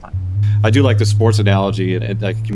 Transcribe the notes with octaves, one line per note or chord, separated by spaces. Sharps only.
F#2
G#2
A2